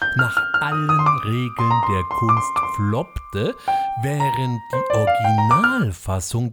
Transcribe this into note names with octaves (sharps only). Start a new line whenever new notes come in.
G6
F6
F6
F6
D#6
D#6
C6
D6
C6
A#5
C6
C6
D6
C6
D6
C6
G5
A#5
C5
D5
F5
G5
A#5
D6
F6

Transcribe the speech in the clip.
nach allen Regeln der Kunst floppte, während die Originalfassung